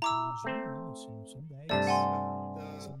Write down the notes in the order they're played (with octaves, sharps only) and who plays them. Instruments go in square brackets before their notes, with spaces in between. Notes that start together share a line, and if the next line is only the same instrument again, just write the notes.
[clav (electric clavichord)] E4 [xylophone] A#5 D6 E6
[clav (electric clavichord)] A3 C4 C5
[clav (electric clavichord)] G2 C3 A3 [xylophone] D5 A5 A6
[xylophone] F#5 G#5 C6